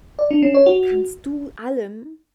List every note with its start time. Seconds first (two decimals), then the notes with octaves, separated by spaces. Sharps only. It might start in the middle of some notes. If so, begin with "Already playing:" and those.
0.19 D5
0.31 D4
0.42 C#4
0.54 C#5
0.66 F#4